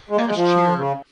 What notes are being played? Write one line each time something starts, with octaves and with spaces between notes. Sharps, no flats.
G#3
A#3
G#3
F3
C#3